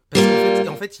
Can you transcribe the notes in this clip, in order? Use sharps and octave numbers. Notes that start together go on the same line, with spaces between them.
G3 A#3 F4